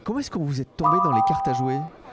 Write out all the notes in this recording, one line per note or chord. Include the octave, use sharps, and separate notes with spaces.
F5 B5 D6 D#6
G5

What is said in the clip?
Comment est-ce que vous êtes tombé dans les cartes à jouer?